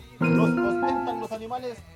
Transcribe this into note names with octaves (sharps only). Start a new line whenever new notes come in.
E3 B3 C4 A#4 F6 D#7
F4 F6
C4 G#5 A5